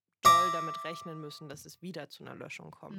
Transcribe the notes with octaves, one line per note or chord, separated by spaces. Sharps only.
E5 A#5 D6